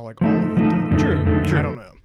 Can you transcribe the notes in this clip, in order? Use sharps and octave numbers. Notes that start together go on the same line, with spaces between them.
F3 A3 D#4 A4
F3 A3 D#4 A4
F2 D3 A3 D#4 A4
F2 D3 A3 D#4 A4